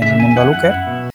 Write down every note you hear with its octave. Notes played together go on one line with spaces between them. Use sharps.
C#3 E5
E2 G#5
E4 F#5
F#2 F#5
E4
B2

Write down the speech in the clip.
en el mundo Looker,